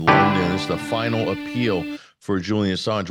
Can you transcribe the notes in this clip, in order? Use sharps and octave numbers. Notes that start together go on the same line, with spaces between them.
D3 A3 D4 E4 G4 B4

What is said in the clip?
London is the final appeal for Julian Assange.